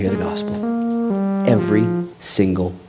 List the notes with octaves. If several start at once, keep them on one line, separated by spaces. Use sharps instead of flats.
A#3
G#3
A#3
G3
F3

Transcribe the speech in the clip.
hear the gospel. Every single